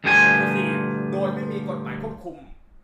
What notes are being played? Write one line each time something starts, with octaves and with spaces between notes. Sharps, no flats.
D2 G2 A#2 F3 G5 G#5